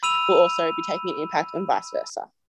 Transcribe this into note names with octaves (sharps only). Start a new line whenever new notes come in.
B5 E6 D#7 F7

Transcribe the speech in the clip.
will also be taking an impact and vice versa.